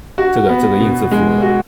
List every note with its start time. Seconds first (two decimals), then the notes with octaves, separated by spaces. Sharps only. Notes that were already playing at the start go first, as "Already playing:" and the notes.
0.18 F#4
0.49 B3
0.80 B2
1.11 G#3
1.42 F#4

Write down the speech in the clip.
这个这个印制服务的，